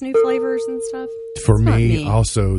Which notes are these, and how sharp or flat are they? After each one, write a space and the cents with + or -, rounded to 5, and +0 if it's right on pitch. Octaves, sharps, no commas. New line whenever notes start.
A#4 -40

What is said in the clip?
new flavors and stuff. For me, me. also